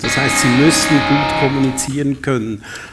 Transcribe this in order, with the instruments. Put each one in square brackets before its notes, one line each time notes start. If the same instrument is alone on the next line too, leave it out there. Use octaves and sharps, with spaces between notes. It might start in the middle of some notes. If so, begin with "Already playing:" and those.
[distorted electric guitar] C#4 D#4